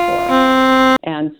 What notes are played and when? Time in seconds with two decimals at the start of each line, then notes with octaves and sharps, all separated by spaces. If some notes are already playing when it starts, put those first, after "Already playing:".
Already playing: F4
0.30 C4